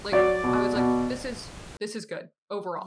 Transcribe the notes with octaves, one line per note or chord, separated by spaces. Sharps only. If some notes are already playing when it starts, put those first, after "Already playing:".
F#3 D5
B2
B2